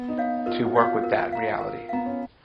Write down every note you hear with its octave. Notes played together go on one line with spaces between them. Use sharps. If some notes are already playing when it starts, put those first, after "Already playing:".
Already playing: B3
D#4
C#5 F5
F4 A#4
F#4
C#5 F5
F4
A#4
F5 A#5
A#4
B3 F5 A#5
C#4